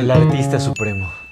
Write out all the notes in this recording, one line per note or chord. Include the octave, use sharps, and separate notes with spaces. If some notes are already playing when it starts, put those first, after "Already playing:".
D#3
C#3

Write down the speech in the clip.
El artista supremo.